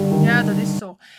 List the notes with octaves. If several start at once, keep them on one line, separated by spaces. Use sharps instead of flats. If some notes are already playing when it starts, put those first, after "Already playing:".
Already playing: G2 D3 G3
D#3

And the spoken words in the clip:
hè. ja, dat is zo.